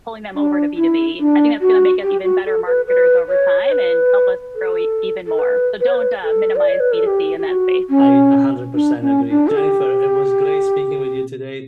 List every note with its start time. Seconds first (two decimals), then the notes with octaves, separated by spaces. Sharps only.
0.35 D4
0.77 E4
1.19 D4
1.61 F#4
2.03 G4
2.24 F#4
2.46 A4
2.66 B4
2.87 B4
3.29 C#5
3.65 C#5
3.71 B4
4.55 A4
5.26 A4
5.38 B4
5.80 B4
5.87 C#5
5.94 B4
6.23 A4
6.56 D5
6.68 C#5
6.80 B4
6.93 A4
7.06 G4
7.38 G4
7.47 F#4
7.89 C#4
8.74 D4
9.01 C#4
9.30 D4
9.48 A4
9.57 G4